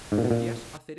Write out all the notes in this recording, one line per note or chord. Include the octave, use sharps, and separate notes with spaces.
G#2
A#2
B2
A#2